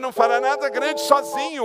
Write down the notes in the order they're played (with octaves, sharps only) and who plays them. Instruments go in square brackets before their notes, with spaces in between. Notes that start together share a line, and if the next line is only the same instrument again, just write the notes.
[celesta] G#4 C5 E5 G#5
E4 A4 D5 A5
C5 G#5 C6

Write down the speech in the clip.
não fará nada grande sozinho,